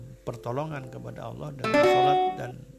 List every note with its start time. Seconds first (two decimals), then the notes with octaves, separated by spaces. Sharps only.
1.64 A3
1.74 D4
1.83 F#4